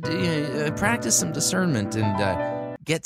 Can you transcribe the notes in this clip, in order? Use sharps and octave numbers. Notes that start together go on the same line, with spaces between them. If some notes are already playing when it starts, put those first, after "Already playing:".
B2 B4
B2
D4
A3
B2
B2
D4
A2
B3
G3
D4
A2
B2 E5 A5
B2 G5 B5
E5 A5
D4 D5 G5
B3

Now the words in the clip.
know, practice some discernment and uh, get